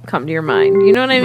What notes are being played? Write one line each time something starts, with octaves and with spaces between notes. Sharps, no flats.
G4
G4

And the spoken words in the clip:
come to your mind. You know what I mean?